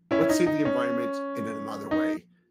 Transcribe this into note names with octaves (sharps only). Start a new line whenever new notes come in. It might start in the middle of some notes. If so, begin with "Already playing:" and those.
C#4 E4
C#4
D#4
D#4
C#4
D#4